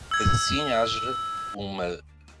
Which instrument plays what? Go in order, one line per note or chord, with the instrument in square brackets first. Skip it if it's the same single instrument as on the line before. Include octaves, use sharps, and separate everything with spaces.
[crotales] E6 G#6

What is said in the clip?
assim haja uma